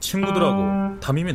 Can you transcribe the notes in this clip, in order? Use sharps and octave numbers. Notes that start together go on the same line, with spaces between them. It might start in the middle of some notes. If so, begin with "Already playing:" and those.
G3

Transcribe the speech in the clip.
친구들하고 담임이